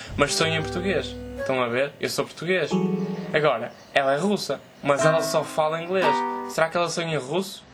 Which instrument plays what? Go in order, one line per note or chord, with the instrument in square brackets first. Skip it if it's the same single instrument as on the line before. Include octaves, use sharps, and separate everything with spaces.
[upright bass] F1 G2
[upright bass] G#3 [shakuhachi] G4
[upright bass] G#2
[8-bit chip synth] C2 B3 B4
[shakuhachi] C#5
[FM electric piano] E3 F#3 G3 F#4 G#4 A4
[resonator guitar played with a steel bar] D#3 C4 E5
B3 G4 A5 A#5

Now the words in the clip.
mas sonho em português. Estão a ver? Eu sou português. Agora, ela é russa, mas ela só fala inglês. Será que ela sonha em russo?